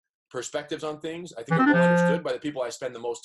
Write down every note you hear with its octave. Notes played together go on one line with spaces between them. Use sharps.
E3
C4
D4
F3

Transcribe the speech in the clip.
perspectives on things I think are well understood by the people I spend the most